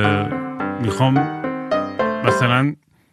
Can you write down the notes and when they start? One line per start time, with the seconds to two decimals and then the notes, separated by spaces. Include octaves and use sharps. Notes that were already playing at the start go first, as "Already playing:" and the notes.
0.04 D3 F#5
0.32 C4
0.60 G2
0.88 G3
1.16 D#3 F#5
1.44 C4
1.71 G2 D#5
1.99 A3 C5
2.28 G3 C5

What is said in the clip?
می‌خوام مثلا